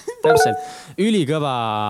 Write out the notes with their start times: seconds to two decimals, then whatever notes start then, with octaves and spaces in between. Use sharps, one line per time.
0.24 A#4
0.30 F5
0.35 A4
0.40 F#5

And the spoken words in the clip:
täpselt. ülikõva